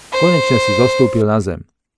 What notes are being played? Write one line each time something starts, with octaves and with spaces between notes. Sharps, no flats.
C5